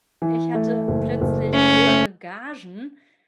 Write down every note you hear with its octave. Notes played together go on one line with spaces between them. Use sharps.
E3
A3
F#1
F#1
A3 C#4
A3